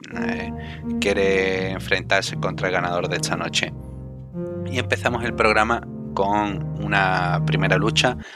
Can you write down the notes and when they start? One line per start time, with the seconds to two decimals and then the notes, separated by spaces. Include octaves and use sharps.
0.13 F1 D#2 A#3
0.84 F1 D#2 A#3
1.19 F3
1.54 C2 A#2
2.24 F1 D#2 D#3
2.60 D3
2.95 F1 F2 C3 D#3
3.65 C2 C3
4.35 G1 G2 F3
5.05 D2 C3 F3
5.76 D2 C3
6.46 D2 C3 D#3
6.81 D#3
7.17 D2 C3 D#3
7.87 F1 D#2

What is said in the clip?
eh, quiere enfrentarse contra el ganador de esta noche. Y empezamos el programa con una primera lucha.